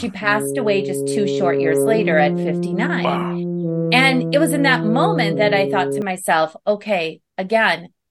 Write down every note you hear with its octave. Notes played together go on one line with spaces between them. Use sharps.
C#3
F3
E3
C#3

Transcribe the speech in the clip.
she passed away just two short years later at 59 wow. and it was in that moment that i thought to myself okay again